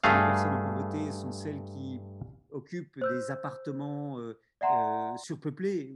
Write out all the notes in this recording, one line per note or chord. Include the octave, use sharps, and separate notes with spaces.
G2 A3 G#4 F5
C5 E6 G6
D5 E5 F#5 A#5 C6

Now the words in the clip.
que les personnes en pauvreté sont celles qui occupent des appartements euh, surpeuplés